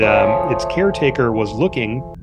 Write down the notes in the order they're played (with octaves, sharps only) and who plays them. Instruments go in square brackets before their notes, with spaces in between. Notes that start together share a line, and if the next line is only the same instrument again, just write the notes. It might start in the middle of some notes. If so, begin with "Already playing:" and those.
[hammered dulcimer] F3 A3 G#4 [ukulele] C#5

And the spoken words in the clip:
um, its caretaker was looking